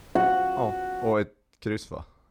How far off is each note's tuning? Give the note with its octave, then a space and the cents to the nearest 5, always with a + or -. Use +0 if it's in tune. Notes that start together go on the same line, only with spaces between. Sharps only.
F#4 +0 F#5 +0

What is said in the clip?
Ja, och ett kryss va?